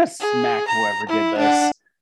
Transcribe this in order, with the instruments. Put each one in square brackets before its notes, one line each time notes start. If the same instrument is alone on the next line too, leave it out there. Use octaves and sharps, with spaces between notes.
[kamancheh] G#4
A#5
E4
D4 F#5